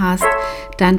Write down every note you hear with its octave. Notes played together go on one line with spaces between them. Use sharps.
A4 C#5 E5 C6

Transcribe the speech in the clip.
hast, dann